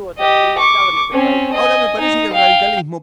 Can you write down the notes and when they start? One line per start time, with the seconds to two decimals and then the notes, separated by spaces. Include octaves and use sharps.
0.18 G4 D#5
0.58 C#6 D6
1.12 C4 C#4
1.53 D#5 G#5
1.99 D#4
2.33 F5 G5